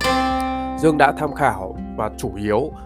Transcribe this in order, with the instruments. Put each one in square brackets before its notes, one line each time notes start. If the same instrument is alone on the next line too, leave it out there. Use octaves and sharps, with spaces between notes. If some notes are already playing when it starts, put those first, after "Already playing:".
[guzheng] C4 D5